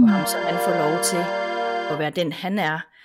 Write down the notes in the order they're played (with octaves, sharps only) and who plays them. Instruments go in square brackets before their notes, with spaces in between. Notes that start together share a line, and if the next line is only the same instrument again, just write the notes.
[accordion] G3 A#3 F4 F5 G6